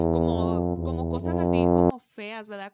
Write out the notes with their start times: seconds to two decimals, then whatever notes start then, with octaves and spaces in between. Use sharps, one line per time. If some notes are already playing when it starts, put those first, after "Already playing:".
Already playing: E2
0.35 F2
0.78 E2
1.21 F2